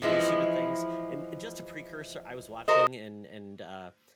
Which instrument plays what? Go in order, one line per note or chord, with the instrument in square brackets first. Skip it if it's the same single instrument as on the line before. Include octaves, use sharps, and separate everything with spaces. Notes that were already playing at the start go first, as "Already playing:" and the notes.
[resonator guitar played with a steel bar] E3 F3 G#3 E4
F#4 A#4 C5 D#5